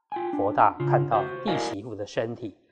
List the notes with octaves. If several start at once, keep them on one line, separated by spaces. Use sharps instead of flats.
F4 G5 G#5
D4
C#3 F4
F#4 C5
E4 A#4 D5 D#5 F5 G#5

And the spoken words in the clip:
佛大看到弟媳妇的身体。